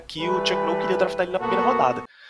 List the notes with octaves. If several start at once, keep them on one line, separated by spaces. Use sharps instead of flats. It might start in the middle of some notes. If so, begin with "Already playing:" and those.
E3 G3 A3 B4
B2 A#3 B3 F#4 A4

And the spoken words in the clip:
que o Chuck No queria draftar ele na primeira rodada.